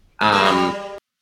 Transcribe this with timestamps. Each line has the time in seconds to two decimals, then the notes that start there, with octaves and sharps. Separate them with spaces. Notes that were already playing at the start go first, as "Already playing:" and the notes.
0.21 G#3
0.32 A#3
0.44 G3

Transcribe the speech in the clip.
Um,